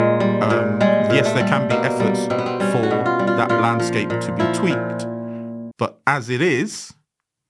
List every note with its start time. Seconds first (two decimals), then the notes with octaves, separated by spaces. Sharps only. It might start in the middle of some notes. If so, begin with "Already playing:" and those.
Already playing: A#2 G#3
0.20 G3
0.50 A#2
0.80 G3 G#3
1.10 A#2
1.25 A3
1.40 G3
1.70 B2 A#3
2.00 G3
2.30 B2 C4
2.38 B3
2.46 C4
2.60 G3 C#4
2.83 F#4
2.91 B2
3.06 F4
3.19 G3
3.27 F4
3.49 A#2 F4
3.80 F3
4.10 A#2
4.40 F3 E4
4.70 A#2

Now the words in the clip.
Um, yes, there can be efforts for that landscape to be tweaked. But as it is,